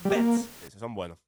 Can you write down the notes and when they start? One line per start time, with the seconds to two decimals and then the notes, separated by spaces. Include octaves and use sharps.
0.05 G3
0.10 G4
0.15 A#3